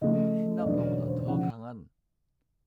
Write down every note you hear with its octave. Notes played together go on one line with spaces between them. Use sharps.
C#2 C#3 F3 A3 C#4 D#5
D#5
E1 D2 D3 F#3 B3 D5
C#5
C5
C#3 F3 F#5